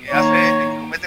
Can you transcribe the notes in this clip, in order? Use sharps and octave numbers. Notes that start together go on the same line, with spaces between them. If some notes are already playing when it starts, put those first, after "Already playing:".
D#3 A#3 C#5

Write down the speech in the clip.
que hace, el que comete